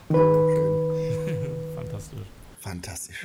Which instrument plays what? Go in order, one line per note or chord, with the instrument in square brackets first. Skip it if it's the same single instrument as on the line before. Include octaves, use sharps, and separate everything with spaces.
[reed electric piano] D#3 B4